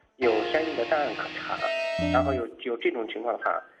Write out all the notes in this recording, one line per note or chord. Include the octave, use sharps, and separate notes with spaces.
F2 D#3 F4 G#4 A#4
D#4 E5
F2 D4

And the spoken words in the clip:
有相应的档案可查，然后有有这种情况的话，